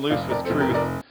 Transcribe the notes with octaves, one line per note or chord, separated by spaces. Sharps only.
F1 D5 F5
F2 A#4 D5
A4 C5
F1
G4 A#4
F1 A#4 D5